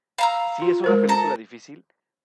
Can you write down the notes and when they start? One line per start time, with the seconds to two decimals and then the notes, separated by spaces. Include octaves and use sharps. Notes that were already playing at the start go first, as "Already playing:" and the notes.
0.18 F5 A#5 B5 E6
0.62 F4
0.84 G#3 A#4 C5
1.09 A4 A5 A#5